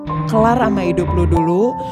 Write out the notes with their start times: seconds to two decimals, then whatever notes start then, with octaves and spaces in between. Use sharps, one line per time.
0.07 D#3 E3
0.38 D2 C4
0.98 E2 D3